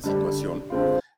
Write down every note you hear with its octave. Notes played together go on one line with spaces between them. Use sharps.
D3 G3 D4
D3 G#3 C4 F4